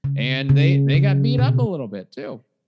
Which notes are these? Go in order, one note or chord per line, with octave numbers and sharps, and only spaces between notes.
C#3
C#3
C#3
B2